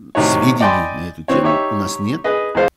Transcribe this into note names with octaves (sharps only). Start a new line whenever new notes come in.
A1 C3 D#3 D#4 F#4 C#5
D5 D#5 G5 G#5 B5 C6
E3 C4 C#5
D#4 G4 C#5 E5
G#4 B4 D#5
E2 G#3 C5 F5